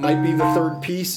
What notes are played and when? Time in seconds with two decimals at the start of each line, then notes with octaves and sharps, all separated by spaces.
0.03 C#3 D#4 F#5
0.40 F5 A5 C6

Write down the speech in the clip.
might be the third piece.